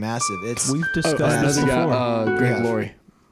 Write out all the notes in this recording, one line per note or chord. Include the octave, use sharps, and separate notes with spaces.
D6
G6
F#4
B3
F#4
C#7